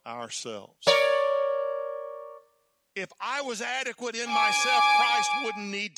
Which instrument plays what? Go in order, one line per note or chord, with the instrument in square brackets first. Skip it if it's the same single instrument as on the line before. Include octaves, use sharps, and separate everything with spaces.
[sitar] A#4 C#5 D5
[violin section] G#5 D6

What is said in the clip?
ourselves. If I was adequate in myself, Christ wouldn't need